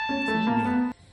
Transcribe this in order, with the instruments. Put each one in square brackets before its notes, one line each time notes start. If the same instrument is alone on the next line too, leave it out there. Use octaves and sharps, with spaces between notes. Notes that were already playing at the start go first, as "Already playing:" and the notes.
Already playing: [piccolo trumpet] A5
[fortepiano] C#4
A3
A#3
B3